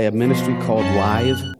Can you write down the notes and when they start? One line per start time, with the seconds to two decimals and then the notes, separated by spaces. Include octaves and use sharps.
0.24 B2 F3
0.76 F#2 C#4 A5
1.18 F#6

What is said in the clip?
a ministry called Live